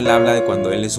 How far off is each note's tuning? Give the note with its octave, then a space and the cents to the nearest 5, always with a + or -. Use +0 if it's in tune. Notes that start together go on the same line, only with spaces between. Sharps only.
F4 +0 C#5 +10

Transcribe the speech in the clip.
él habla de cuando él es